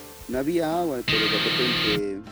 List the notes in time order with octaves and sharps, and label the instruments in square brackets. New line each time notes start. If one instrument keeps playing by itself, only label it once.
[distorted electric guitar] D#3 F3